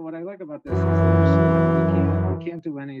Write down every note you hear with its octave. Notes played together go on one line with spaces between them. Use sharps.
F#2 E3